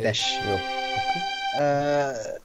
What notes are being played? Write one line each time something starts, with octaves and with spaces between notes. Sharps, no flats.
C4 G4 G5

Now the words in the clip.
7-es. Jó, oké. Uh,